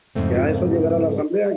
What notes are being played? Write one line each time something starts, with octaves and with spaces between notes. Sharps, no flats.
F2 G#2 C#3 A3 C4